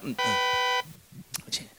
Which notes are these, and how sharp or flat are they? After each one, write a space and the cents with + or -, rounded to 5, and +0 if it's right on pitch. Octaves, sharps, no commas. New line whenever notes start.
B4 +5 G5 -30